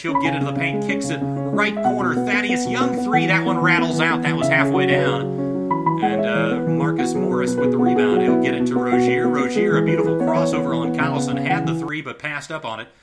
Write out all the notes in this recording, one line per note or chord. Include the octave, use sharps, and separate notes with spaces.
C#4
B5
C#3 G#5
C#3
C#3
G#3
C#4
C#3
C#3
C#4
G#3
G#3
E5
B2 F#5
B2
B3
B3
B3
B2
B3
B3
E3 F#5
E3
B3
E3
B3
E3
B3
E3
C#3 E5
C#4
G#4
F#3 F#4
C#3 C#5
B4
C#3 G#4
F#3
C#4
F#3
E3 B5
E3 B5
G#3 F#5
C#5
G#3 E5
E3 C#5
B3
B4
E3
E3 G#4
B3 F#4
F#3 G#4
B2 B4
B2 B4
B4
B2 G#4
B3
F#4
B2 G#4
F#3
F#4
B3 E4
B2
B2
B3
B2 F#4
B3
B3
B3
G#3 G#4
E3
E3 B4
G#4
E3 B4
B3 C#5
E5
E3 C#5
B3 C#5
E3
B3
C#3
B3
C#3
E3 F#5
E3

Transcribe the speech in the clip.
He'll get into the paint, kicks it right corner. Thaddeus Young three. That one rattles out. That was halfway down. And uh, Marcus Morris with the rebound. He'll get it to Rozier. Rozier, a beautiful crossover on Collison, had the three but passed up on it.